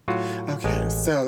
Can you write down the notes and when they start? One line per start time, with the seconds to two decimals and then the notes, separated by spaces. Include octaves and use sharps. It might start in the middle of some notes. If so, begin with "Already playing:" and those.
0.08 A2 F#3 F4 F#4
0.64 A1 G#3